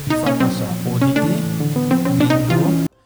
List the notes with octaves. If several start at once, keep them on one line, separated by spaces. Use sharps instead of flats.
B2 D#4
A#3 C#4
F#3 C4
A#2
F3
A#2
C#3 C#4
A3 D4
E3
A2
D3
B3
F3 C4
C4 C#4
A#2 D4
D#4
C2
E3 F4
C#4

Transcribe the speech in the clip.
bifat așa, Oditi, Bindu,